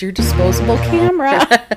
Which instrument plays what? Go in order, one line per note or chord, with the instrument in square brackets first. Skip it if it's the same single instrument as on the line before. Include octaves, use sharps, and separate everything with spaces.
[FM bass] D#2 [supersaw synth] A#2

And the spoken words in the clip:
your disposable camera,